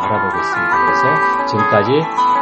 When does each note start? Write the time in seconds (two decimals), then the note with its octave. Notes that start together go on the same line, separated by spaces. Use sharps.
0.12 F4
0.33 G4
0.54 F4
0.74 G4
1.57 G#4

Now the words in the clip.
알아보고 있습니다. 그래서 지금까지